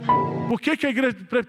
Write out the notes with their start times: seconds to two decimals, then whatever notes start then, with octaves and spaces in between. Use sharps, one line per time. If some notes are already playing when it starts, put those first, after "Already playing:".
Already playing: C#3 E3 A#3 E4 A#4
0.09 B5